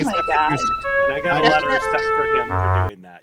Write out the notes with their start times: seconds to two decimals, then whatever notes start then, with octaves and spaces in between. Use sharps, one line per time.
0.13 E6
0.84 C#5
1.23 C5
1.81 A4
2.49 F#2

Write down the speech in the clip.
Oh my So- God. And I got a lot of respect for him for doing that.